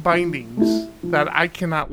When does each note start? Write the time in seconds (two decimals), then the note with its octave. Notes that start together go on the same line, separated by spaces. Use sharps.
0.12 F3
0.57 A3 E4
1.03 F3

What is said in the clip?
bindings that I cannot